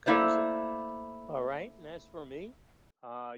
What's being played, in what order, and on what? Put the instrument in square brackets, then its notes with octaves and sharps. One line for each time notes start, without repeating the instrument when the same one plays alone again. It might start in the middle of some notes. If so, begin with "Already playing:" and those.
[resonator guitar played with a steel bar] A3 A#3 E4 C5 D5